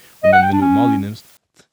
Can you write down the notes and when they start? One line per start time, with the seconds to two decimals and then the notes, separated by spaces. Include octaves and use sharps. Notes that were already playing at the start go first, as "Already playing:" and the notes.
0.23 D#5
0.33 F#5
0.42 G5
0.52 D4
0.61 C#4